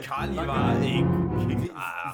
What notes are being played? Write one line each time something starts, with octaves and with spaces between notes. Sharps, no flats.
C#2
G#2 C3 F3 F#3 A#3 C#4
F1 C#2 F#2 C#3 E3 F3
C2 G#2 B2 F3 B3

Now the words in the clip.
iCarly War war, ey, King. Wie, ah.